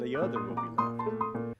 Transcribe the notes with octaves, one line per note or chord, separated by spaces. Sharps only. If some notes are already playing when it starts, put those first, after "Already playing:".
Already playing: A3
D6 F#6
A#2
C6 D#6
A#2
A#5 D6
A#2 C6 D#6
A5 C6
A3
C6 D#6
A#2